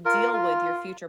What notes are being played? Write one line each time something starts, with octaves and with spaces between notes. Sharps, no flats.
F4 A#4
F4